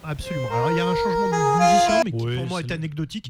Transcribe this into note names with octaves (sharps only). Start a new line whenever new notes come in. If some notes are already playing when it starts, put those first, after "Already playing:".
C5
A#4
G#4
F4
E4